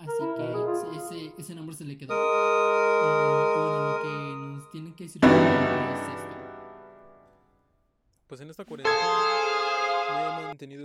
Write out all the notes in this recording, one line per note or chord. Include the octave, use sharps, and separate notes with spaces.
A#4
E4
B2
G#4
F4
G#3 A#4 D#6
G2 C#3 E3 B3 D#4 F#4
G#4 A4 C5 F5 D#6 G#6